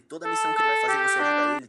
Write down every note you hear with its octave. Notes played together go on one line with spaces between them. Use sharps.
A4
A4
G4
D4